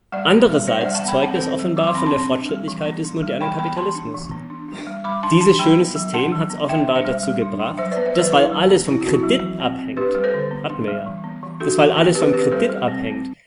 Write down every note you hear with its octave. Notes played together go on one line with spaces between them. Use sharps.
G3 D5 F#5
B3
G3
D4 C5 E5
G3 D5 F#5
F#5 A5
B3 G5 B5
C4 F#5 A5
A4 C5
C4
F#3
F#3 D6
C6
C4 B5
A5 C6
C4
D4
G3
E3
B3
D4
G3
E3 G5 B5
B3 G5 B5
E3 A5 C6
D4
E3
B3
D4
D4
G3
G3 B5 D6
D4 A5 C6
D4 A5 C6
F#3 G5 B5
B3
F#3
D4 F#5 A5
F#3
B3
D4 E5 G5
D4
C5 E5
G3
G3
D4
D4
F#3 C5 E5
B4 D5
B3
C5 E5
F#3 B4 D5
D4 E4
F#3
B3
C4 E4
F#4
C4
E4
F#3
F#3
C4
C4
D4 G4 B4
G3 B4
A4 C5
D3
B3
D4
G3
E3
B3
E3
D4 F#4 A4
E3
B3
C4 G4 B4
C4 G4 B4
G3 A4 C5
G3
C4
C4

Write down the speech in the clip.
Andererseits zeugt es offenbar von der Fortschrittlichkeit des modernen Kapitalismus. Dieses schöne System hat es offenbar dazu gebracht, dass weil alles vom Kredit abhängt, hatten wir ja, dass weil alles vom Kredit abhängt,